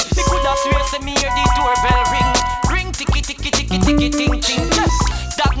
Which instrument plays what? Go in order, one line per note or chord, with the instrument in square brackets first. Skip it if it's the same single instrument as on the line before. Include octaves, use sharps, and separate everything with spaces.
[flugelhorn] C#5 [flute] C6
[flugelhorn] F#5 [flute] B5
[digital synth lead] F#3
D4
D4
A#4
E4
B5
F5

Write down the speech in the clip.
Me coulda swear say me hear the doorbell ring. Ring ticky ticky ticky ticky ting ting. Yes, that